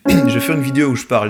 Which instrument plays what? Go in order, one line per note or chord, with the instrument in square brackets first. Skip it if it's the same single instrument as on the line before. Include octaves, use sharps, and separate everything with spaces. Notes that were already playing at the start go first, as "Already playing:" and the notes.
[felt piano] C#4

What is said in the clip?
je vais faire une vidéo où je parle.